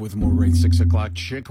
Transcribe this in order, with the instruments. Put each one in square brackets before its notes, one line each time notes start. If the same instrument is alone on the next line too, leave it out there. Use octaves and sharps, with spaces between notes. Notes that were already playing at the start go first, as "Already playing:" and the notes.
[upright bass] F2 B3